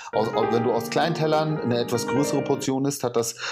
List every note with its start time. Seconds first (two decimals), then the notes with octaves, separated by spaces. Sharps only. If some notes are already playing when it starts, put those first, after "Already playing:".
0.13 C3 F3 G#3 D#4 A#4
0.24 A#4
0.33 G#4
0.43 G4
0.73 D3 F3 A#3
1.03 F4
1.22 F4
1.33 F3 G#3 D4 G4
1.48 G#4
1.56 A#4
1.65 G#4
1.94 D3 G#3 C4 D#4 A#4
2.08 A#4
2.16 C5
2.24 D5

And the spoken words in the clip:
Aus, wenn du aus kleinen Tellern eine etwas größere Portion isst, hat das